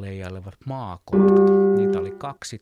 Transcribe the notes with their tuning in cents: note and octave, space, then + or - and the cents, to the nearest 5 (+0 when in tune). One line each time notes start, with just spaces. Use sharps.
G3 +0 F#4 -45